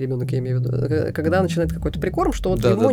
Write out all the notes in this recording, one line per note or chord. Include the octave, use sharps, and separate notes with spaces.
B2
F#2
E3
C2
A#1
C#3
F#1
A2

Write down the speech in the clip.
ребенок, я имею в виду, когда начинает какой-то прикорм, что вот да, ему